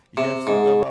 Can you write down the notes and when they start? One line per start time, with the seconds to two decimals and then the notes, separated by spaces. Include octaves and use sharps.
0.17 C3
0.47 G#2